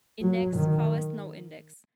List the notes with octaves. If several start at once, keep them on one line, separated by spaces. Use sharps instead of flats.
F#3
D#3